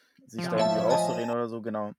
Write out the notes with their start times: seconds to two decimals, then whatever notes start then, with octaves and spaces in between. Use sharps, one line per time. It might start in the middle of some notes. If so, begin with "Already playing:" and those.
0.38 F3
0.58 C#5 E5 A5
0.90 D#5 G#5 A5